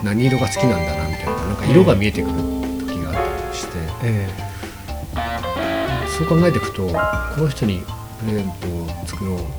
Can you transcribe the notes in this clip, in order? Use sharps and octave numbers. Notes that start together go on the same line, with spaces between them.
G5 A#6 C#7
G3 G4 C7
A3 B3
C#4 B4
G#3 C4 A4
F4 F#4 G#4 A4 C#5 F5
A#2 F5
C5
C#4 E4
F#4 F5
G4
D#5 G#5 C6 E6 F6